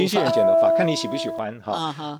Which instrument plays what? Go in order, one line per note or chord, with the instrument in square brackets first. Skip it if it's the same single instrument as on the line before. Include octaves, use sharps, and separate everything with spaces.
[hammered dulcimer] E4